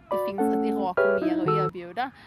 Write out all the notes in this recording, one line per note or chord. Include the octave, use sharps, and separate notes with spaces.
F#4 D5 B5
A3 C#4 A4 F#5
G4 G#4 B4 C#5 E5 F6
D#4 E4
D#3 F#4 A4 E6